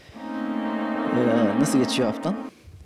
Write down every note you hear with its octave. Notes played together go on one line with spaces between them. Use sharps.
A3 A#3 C4 C#4 D#4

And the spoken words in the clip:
Ee, nasıl geçiyor haftan?